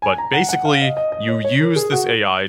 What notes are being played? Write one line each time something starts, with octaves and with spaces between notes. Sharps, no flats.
G#5
A#5
F#5
F#5
F5
D#5
D#5
D#5
C#5
C#5
A#4
G#4
F#4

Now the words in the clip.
but basically, you use this AI